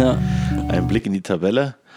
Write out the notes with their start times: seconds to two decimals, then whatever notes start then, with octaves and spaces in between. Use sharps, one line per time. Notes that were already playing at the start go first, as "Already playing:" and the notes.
Already playing: D2 B2 D3 F#5
0.13 F#3
0.31 D2
0.51 D4
0.70 B2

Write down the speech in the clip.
Ja. Ein Blick in die Tabelle.